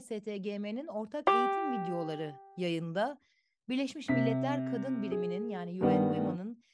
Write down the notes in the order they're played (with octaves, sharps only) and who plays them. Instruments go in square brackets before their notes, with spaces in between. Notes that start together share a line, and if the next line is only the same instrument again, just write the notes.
[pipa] G4
[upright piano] C3 B6
G#4
G2 D#3 G3 B3 D4